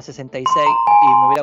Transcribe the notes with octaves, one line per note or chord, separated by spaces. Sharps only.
C6
A#5
G#5
A#5
C6